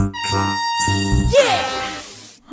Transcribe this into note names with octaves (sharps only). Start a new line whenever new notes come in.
A#5
C4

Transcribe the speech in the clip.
Yeah!